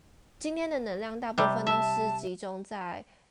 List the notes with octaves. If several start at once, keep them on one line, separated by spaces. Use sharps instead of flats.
C3 G3
E5 A5